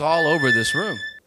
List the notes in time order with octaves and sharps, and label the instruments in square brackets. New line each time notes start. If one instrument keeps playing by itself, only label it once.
[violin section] A6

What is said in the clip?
all over this room